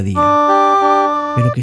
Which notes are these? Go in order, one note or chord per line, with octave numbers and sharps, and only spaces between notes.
D4 D6
G4
D4
D5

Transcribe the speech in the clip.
a día, pero que